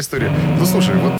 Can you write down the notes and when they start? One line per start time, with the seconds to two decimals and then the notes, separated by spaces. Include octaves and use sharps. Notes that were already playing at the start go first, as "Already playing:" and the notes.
0.17 G1 C2 D3
0.33 F2 B2 D3 D#3
0.64 F#3
0.86 C3 F3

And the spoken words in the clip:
история. Ну, слушай, вот